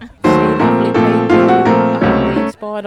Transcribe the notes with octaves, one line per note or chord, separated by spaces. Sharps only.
D#2 D#3 F#3 A3 C5
A#2 F3 A3 C4 A#4
A#2 F3 A3 C4 A4
A#2 F3 A3 C4 F4
F#4
A#2 F3 A3 C4 A#4
C#2 C3 F#3 A3 C#4
A3 C#4